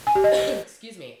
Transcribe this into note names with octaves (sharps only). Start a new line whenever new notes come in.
G#5
G4
D#5